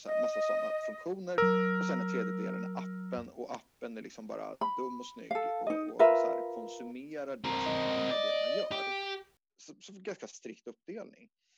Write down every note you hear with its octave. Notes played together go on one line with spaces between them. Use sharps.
D#5
F#3 A#4 E6
B5
A4 F5
D#4 D#5
F4 A#4 B4 E5
C4 A#4
D#5
D5
G4